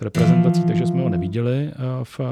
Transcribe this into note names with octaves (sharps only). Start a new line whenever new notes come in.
E3 F3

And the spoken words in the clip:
reprezentací, takže jsme ho neviděli eh, v